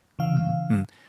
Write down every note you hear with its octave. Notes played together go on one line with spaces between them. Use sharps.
C#3 E3 F5